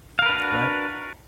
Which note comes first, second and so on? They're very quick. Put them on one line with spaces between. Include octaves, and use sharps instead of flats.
F5 A#4 B4 D4 F#4